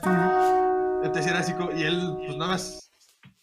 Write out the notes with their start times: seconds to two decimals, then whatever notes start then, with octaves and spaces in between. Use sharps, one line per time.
0.03 D#4 F#4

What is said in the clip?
triste. Entonces era así como, y él, pues nada más,